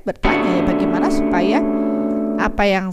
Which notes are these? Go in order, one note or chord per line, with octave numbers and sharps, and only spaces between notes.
A3 B3 C#4 D4 F#4 G4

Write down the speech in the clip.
bertanya ya bagaimana supaya apa yang